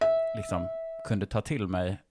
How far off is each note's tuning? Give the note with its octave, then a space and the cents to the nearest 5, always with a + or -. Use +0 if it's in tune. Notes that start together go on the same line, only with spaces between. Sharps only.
E5 -15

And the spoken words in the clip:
liksom kunde ta till mig.